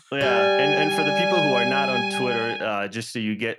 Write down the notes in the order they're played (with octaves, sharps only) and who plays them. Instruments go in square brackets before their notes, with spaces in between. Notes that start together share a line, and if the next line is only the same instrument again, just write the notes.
[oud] G3 [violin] G#5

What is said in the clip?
yeah. And and for the people who are not on Twitter, uh, just so you get